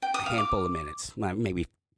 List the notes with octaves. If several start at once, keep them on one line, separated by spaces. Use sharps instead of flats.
G5
D#6
F5
D6